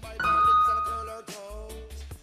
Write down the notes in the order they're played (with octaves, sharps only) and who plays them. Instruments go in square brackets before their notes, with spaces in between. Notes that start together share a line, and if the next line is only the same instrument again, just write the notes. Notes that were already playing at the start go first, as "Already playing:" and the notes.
[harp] D#6 F#6